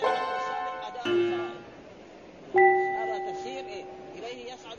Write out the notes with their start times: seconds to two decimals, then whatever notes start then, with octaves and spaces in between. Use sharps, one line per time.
0.02 A4 C5 F#5
1.05 A#2 F4 E7 F#7
2.54 F#4 G5 B6